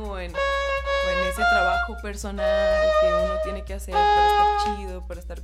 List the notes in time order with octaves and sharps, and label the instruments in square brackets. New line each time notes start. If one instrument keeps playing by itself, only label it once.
[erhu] C#5
C#5
F5
D#5
G#4